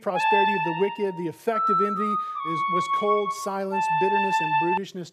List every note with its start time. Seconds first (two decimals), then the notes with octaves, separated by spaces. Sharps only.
0.14 G#5
0.20 A5
0.57 A5
0.64 A#5
1.52 E6
1.96 D#6
2.34 D6
2.40 C#6
3.72 A5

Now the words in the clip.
prosperity of the wicked. The effect of envy is, was cold, silence, bitterness, and brutishness